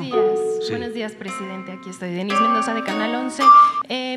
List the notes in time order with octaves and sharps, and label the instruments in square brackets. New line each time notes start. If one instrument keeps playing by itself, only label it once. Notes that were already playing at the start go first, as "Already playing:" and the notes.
[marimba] F#4 A4 F#5 D#6
[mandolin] C4
C4 G4 C#5 D5
D#4 F#4 C#5
C6 D6 D#6 F6